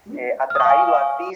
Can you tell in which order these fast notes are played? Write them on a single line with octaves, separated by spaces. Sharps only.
F6 D#6 C#6 F5 G#5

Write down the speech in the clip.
eh, atraído a ti,